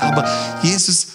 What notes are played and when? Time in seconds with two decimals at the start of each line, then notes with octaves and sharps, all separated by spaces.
0.02 A#2 G5
0.12 F5
0.23 D#5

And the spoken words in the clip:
Aber Jesus